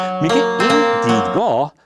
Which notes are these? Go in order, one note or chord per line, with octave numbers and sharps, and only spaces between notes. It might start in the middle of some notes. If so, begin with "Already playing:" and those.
Already playing: F#3
A#3
C4
A#3
F#3